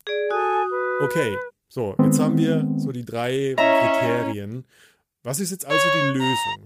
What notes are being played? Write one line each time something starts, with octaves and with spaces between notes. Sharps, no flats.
G#4 D5
F#4 A4 G#5 D#6
B4
D#3 G#3 B3 C4
C#4 E4 C#5 D#5 E5 A#5
C#5
A#5